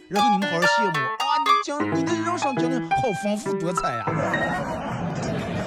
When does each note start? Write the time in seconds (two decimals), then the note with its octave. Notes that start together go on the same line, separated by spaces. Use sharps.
0.16 G#5 D6
0.42 D4
0.62 D5 A#5 F6
0.94 A3
1.20 A#5 D#6
1.46 G#4 C#6 D6
1.80 G#2
1.92 E3
2.07 A2
2.42 G#5
2.57 E3
2.91 G5
3.46 G3
3.77 E6
4.07 A1
4.34 A#6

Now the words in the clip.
然后你们好好羡慕啊！你讲你的人生经历好丰富多彩呀。